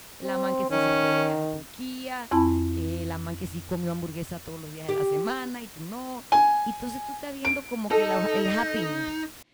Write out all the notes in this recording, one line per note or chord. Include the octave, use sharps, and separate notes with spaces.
C4
D#3 C#4
F2 C4 E4 G#5 A5 B5
G4
G#5
D7
D#4 A4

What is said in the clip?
La man que sí se fue de viaje a Turquía, eh, la man que sí comió hamburguesa todos los días de la semana y tú no. Y entonces tú estás viendo como que el happiness,